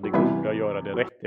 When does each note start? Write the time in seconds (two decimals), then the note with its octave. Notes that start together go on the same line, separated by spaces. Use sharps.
0.03 F#3
0.13 C3 E3 G3 B3 E4 B4 E5
0.94 F#3